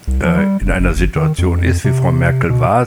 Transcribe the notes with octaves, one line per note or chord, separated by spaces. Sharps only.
C2
F3
G3
F1
F#1
G1
D#3
F2
C3
B2